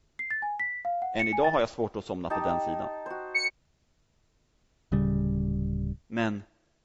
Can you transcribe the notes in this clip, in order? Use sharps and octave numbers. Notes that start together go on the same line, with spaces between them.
C7
A6
G#5
B6
F5
F#5
C#7
G#5
A6
D#4 G4 A5
F#4 C5
C#7
D1 C#3 G3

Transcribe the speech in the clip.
Än idag har jag svårt att somna på den sidan. Men